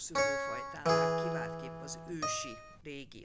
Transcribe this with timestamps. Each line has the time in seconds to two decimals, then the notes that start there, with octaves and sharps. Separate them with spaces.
0.15 C#4 C#5
0.86 E3 G#4
2.23 D#5